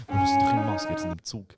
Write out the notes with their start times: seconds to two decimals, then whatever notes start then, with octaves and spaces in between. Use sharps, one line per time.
0.10 C#4
0.57 D#4